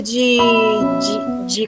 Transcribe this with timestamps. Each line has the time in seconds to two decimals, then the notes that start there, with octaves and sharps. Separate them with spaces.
0.39 B2 E5 B5
0.81 C#4
1.27 B3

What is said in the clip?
de, de, de